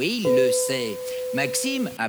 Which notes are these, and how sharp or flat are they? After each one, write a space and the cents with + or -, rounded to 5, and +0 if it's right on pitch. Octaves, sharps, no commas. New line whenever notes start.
B4 +35